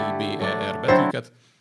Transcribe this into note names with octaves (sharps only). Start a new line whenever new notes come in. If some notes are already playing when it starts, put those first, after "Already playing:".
Already playing: D3 A3 E4 G4
F#3 A3 D4
D3 F#3 C4 E4 C5